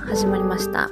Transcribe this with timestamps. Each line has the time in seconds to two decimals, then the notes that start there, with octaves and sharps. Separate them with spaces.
0.10 A4
0.15 G3
0.21 G#4
0.27 G4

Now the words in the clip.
始まりました。